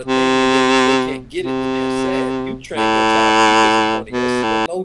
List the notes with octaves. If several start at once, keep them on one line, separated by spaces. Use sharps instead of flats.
C3
C3
A2
B2
A2